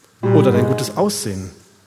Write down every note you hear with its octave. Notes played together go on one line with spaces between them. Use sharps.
A#2 G3
G#2
G#3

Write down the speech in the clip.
Oder dein gutes Aussehen?